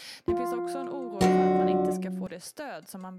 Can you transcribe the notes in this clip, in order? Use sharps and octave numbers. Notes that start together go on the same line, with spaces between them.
F4
F2 D3 F#3 F#4